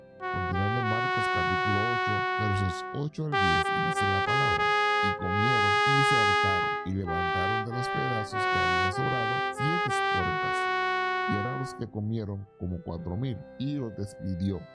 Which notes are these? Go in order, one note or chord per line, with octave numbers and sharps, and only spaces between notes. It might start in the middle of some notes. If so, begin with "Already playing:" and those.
F#4
G4
F#4
G4
G4
G4
G#4
G#4
G#4
G4
G4
F#4
G4
G#4
G4
F#4